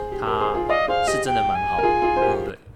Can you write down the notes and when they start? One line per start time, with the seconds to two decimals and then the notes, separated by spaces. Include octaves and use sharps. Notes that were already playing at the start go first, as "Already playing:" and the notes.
Already playing: G#4 C5
0.12 G4
0.26 G4 A#4
0.40 G#4 C5
0.54 F4 G#4
0.69 D5 D#5 F5
0.88 G#4 C5 F5
1.07 G4 D#5
1.26 G5
1.55 G#5
1.78 A#4
1.83 F4 G#4
2.02 F4 G#4
2.16 C5
2.22 G4 A#4